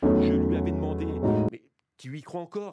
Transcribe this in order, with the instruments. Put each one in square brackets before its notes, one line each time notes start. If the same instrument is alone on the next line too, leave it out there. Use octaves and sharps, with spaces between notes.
[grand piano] E2 D#3 F#3 A3 C#4
A2 G#3 D#4 F#4